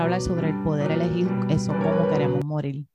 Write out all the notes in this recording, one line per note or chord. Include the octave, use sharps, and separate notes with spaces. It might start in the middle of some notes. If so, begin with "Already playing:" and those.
Already playing: B2 F#3 B4 D5
G2 D3 G3
A#2 F#3
B2 G3
E2 D3 G3 B4 D5
A#4 C#5
B4
B4
B2 F#3